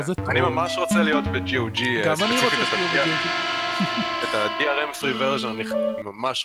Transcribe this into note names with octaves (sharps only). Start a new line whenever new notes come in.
G2
C4
E5
G#3
C#4
F#2
A2
A#5
E4 F4
A3
C#5 D5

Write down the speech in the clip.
זה טוב. כן, אני ממש רוצה להיות ב-GOG, אה, גם אני רוצה שתהיו ב-GOG. את ה-DRM free version אני ממש